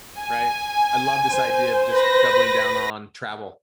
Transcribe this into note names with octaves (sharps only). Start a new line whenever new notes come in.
G#5
C5
B4 A#6